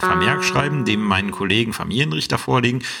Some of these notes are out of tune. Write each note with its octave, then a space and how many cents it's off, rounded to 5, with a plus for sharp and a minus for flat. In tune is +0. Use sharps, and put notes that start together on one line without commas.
F#3 -10